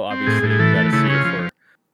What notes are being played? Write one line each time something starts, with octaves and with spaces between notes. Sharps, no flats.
C4
A2 G#4
A2
G#4
E3 A4
A3
C#3 E4
C#4 F4
F3